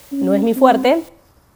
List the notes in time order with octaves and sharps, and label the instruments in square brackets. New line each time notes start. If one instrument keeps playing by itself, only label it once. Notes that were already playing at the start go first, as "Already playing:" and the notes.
[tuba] C#4
C4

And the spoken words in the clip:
no es mi fuerte.